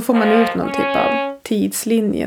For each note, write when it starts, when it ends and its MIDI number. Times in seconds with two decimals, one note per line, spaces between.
0.12 0.53 39
0.12 0.53 53
0.63 1.29 61